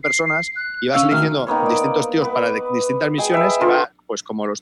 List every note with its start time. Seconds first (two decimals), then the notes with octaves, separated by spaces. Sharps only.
0.04 C7
0.26 C7
0.56 F#6
0.94 C#4 F5 E6
1.11 D2 D#3 F6
1.47 D#3 A#3 B3 C#5
1.66 D5
2.22 B3 B4
3.18 G#4 D#5 G5
3.34 B4 E5
3.61 D3 F3 F4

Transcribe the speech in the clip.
personas y vas eligiendo distintos tíos para de- distintas misiones y va, pues como los